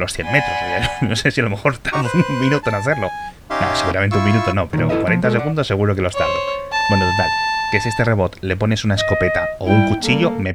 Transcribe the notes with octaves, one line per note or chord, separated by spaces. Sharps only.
D5 F#5 G#5 B5 C6
D#4 F#4 G4 A#5 C#6
B4 C5 F#6
A5
G#5
C#4 D#4 G4 E5 F5 C6
E4 F4 C#6 E6
A#2 D#3
E4 A4 B4 D#5 E5
F3
G#3 A4
D5 F#5
C5 C#5
A5
D#5
G3 E4 G5
G3 A#3 A4